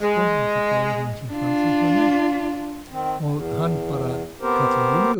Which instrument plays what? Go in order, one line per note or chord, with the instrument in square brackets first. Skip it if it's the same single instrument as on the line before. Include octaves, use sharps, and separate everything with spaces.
[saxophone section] G#3
[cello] D4 F4
[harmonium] D#3 C4
E2
B3 C4 G4 A#4 C5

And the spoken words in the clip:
sko en það báðir miklir framsóknarmenn. Og hann bara kallaði mig